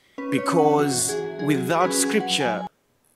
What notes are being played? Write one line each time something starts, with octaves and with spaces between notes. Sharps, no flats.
C#4 B4
C#4
C#5
C#4
F#5
E3
E3 F#4
E3
E3 G#4
E3
F#3 G#4
F#3 F#4
F#3 F#4
B4
C#4 G#4
F#3 G#4
F#3
F#5
F#3
G#5
F#3